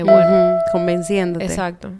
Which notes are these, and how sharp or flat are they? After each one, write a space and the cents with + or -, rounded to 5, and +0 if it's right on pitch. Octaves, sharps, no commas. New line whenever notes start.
E5 +10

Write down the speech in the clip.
es bueno. convenciéndote. Exacto.